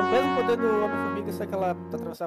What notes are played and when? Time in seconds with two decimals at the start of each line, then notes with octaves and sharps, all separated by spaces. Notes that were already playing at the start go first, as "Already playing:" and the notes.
Already playing: F#2 F#4
0.23 F#2
0.56 A#3 C#4
0.91 F#2
1.25 F3
1.58 F3
1.92 A#3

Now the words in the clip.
o mesmo poder do Homem-Formiga, só que ela atravessava